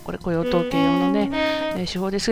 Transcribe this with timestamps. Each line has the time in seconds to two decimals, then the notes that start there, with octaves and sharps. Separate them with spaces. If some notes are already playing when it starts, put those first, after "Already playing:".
0.42 B3
0.72 C#4
1.32 D#4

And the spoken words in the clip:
これ雇用統計用のね、えー、手法です。